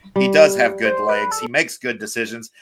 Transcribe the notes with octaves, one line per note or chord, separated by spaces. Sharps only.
G3
C5
B4
A4